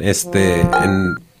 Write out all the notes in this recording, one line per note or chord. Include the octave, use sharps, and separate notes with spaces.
F3
G5 G#5 F6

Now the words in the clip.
Este, en,